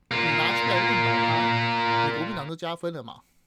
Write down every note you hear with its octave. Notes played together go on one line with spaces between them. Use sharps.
A#3 F4